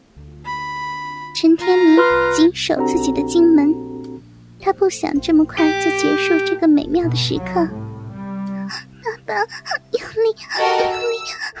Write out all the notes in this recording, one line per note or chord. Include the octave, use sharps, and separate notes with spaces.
B5
F4 A#5
B4 C6 F6
C4 D4 F#4 G4 A4 A#5
G4
B2
F#3
A2
G3
F#4 G4 A4 A#4 D#5
E6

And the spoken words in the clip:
陈天明紧守自己的金门，他不想这么快就结束这个美妙的时刻。爸爸，用力，用力，